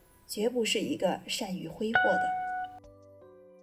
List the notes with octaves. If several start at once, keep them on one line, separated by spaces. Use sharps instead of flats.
F#5 F#6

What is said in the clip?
绝不是一个善于挥霍的。